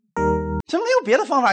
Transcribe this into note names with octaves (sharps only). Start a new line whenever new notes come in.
D#2 D#3 G3 A#4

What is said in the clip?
这没有别的方法。